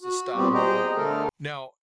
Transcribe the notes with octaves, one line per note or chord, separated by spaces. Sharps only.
F#4
A#2 G3 B3 C4 G4
G#4 C5 D#5 G5 A#5
D3 A3 A4 A#4